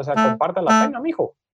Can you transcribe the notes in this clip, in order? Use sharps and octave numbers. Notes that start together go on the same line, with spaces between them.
A3
A3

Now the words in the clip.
O sea, comparta la pena, mijo,